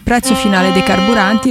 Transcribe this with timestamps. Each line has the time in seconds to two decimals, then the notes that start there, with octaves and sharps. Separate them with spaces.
0.24 C4
0.59 C4